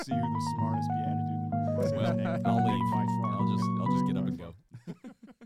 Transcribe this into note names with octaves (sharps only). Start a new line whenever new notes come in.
G#2 D#3 A#3 F5
A#5
B5
A#5
G#2 D#3 A#3 A#5
G#5
F#5
G#2 D#3 A#3
G#2 D#3 A#3 F5
D#5
B4
C#5
A#2 F#3 A#3
A#2 F#3 A#3 F5
F#5
B5
B5
A#2 F#3 A#3 A#5
A#5
C#6
A#2 F#3 A#3 B5
C#6
C#3 F#3 B3 B5